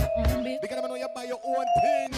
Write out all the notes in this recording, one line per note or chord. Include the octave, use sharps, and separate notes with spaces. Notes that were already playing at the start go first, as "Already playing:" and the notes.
Already playing: D#5 E5
E5
F5
F#5
F5
E5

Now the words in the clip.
my own bitch. Because I know you buy your own things.